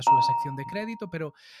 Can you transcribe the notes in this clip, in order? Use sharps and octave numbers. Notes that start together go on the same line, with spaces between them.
A#5